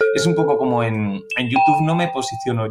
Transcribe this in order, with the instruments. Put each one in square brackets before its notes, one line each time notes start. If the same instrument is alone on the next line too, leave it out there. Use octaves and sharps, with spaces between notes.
[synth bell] A4
E7
G5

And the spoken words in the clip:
Es un poco como en, en YouTube no me posiciono,